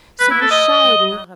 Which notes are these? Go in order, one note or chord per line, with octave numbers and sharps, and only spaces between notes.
B4
E4
A4
D#5